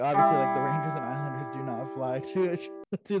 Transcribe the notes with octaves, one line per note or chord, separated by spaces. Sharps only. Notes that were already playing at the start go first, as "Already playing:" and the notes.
G3 E4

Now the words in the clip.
obviously like the Rangers and Islanders do not fly to to